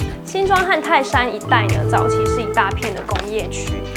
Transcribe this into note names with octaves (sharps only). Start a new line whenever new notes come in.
G#4
A2 D4 E4 G4
A4